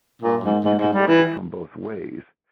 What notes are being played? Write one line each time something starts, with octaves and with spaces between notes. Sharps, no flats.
A#2
G#2
G#2
G#2
G3
E3